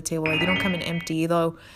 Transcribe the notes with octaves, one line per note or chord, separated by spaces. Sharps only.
D#7
F7
B6
C#7
G7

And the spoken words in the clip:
table like you don't come in empty though